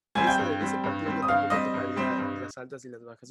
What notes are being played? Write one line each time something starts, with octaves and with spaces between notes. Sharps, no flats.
G3 C4 G#5 G#6
G5 G6
G2
G3 C4
G2
G3 C4
D#6
G2 F5 F6
G3 C4 D#5 D#6
G2
G3 C4
G2